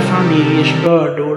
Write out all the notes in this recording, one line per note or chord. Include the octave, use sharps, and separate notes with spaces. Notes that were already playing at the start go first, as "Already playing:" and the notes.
Already playing: C3 D#3 G3 A4 A#4
G4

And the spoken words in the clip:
familjers bördor